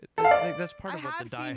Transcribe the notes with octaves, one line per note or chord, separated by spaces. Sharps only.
A4
F5
D5